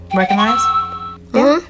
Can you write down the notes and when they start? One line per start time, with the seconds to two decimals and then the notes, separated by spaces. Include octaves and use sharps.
0.11 G5
0.20 F#5
0.29 G5
0.38 C#6
0.47 E6